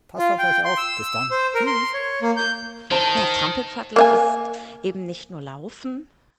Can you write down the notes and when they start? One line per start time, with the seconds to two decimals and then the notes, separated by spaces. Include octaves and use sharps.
0.19 F4
0.39 G5
0.65 C6
0.78 E6
1.31 C5
1.55 A#4
1.67 C6
1.94 C#5
2.22 A#3
2.37 G6
2.91 D#3 C5 A5
3.96 A#3 E5 G#5